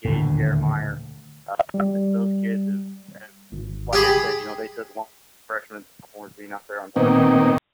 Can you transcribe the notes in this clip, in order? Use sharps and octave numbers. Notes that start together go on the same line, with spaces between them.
D#1 D2 A2 D3
G3
G#1
G4 G#4 B5
A#2 D#3 B3 C4